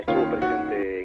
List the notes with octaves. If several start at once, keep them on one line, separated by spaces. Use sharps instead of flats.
D#3 A#3 C#4 F4
F#4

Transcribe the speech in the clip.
estuvo presente